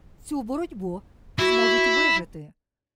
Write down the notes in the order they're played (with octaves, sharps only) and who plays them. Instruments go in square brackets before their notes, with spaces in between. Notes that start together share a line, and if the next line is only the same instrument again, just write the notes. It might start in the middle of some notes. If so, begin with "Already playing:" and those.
[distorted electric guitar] E4 [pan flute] F#4